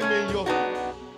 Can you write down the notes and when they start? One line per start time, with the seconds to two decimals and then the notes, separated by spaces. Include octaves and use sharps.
0.01 A3 C#4 C#5
0.46 B3 D4 D#4 F#4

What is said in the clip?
i miei occhi,